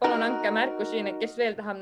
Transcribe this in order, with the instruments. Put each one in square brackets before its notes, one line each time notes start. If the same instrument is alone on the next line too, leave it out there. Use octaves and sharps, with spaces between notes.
[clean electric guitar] D#4 F#4 A#4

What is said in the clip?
palun andke märku siin, et kes veel tahab